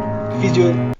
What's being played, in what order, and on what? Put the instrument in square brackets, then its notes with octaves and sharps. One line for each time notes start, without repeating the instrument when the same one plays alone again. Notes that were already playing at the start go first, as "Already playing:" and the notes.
Already playing: [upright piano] A1 G#2 G#3
[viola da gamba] B2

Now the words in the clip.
Fysio,